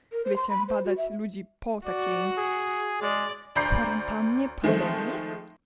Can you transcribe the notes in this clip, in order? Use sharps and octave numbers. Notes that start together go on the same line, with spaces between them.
A#4
C5
C6
B5
C5
F#4
E5
F#4 D5
G#4
G#3 D5
D2 D5 A#5 B5 G6 C7
D#3 F3 G#3 A3 C4